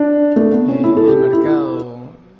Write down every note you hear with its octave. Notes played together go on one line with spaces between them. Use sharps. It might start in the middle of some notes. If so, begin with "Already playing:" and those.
Already playing: D4
A3
B3
C#4
E4
A4
G4
E4